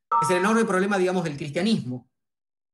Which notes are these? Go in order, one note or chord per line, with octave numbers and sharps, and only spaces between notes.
A#5 D6 E6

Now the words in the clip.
es el enorme problema, digamos, del cristianismo,